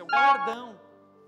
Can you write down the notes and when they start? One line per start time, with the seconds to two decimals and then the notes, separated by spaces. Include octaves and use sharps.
0.09 F6
0.13 G#5
0.16 C#6